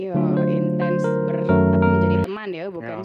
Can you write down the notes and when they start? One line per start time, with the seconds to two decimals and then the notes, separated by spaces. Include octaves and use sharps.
0.14 D3 F#3 A3 D4 F4
0.37 C5
0.82 C5
1.04 A#4
1.49 F#2 D#3 F#3 A3 A#4
1.82 A#4